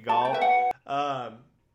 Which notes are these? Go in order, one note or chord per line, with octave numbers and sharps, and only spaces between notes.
F#4 A5
G5
B4 E5
F#5